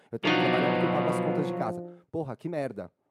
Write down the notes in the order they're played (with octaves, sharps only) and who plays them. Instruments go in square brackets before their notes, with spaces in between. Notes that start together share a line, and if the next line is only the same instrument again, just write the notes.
[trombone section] B2 [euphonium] F3 [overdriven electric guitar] F#3 F4 [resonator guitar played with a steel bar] D4 D#4 F#4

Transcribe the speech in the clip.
Eu tenho que trabalhar porque eu pago as contas de casa. Porra, que merda.